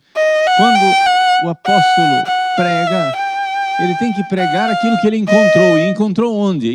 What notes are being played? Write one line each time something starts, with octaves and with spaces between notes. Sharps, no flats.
D#5
F#5
G5
F#5
F#5
F#5
F5
E5
G5
F#5
F5
D#5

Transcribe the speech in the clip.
Quando o apóstolo prega, ele tem que pregar aquilo que ele encontrou. E encontrou onde?